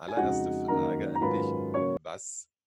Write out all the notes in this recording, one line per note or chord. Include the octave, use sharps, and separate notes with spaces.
G#5
F2 C#3 G#3 D#4 F#4 F#5
F#2 D#3 A#3 D#4 A#4 A#5
A#5
G#2 D#3 F#3 C#4 F4 B4 B5
C#3 F#3 A#3 C#5 C#6